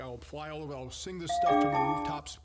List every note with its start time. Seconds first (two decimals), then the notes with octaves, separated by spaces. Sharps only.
1.29 F5
1.46 D4 G#4 D5 G5 D6
1.72 E4 G5 A5 D6